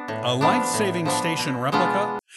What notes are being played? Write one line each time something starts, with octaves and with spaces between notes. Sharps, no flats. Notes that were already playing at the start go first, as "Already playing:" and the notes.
Already playing: B3 D4
A2
F3 B3 D4
A2
F3 B3 D4
B2
G#3 B3 D4 F4